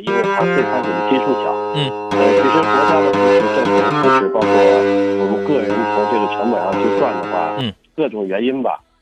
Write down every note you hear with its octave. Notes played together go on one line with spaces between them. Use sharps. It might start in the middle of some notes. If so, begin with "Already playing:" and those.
G3
G3
F3
G#2
G#2
G2
G#2
G#2
G2
G2
G#2
G2
G#2
D3
C3
G2
G#2
G2
G#2
G#2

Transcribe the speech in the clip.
因为它最开始的基数小，嗯，呃，其实国家的扶持、政府的扶持，包括我们个人从这个成本上去算的话，嗯，各种原因吧，